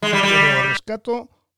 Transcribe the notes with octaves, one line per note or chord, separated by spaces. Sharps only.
G#3
G3
G3